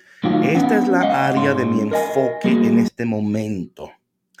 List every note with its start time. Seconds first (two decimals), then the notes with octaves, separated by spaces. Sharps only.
0.24 A2 D#3 F#3 F4 G4
0.55 B3 C#4 D4 F#5
1.01 G#3 D#5 F5 F#5
1.37 G#2 G#3 C#4 C6
1.91 A#4 D#5 G#5
2.44 G3 A#3 F#4 G#4